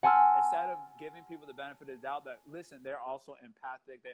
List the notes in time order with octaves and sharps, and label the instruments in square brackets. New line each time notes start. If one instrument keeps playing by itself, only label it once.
[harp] F#5 G#5 A5 C6 E6 F6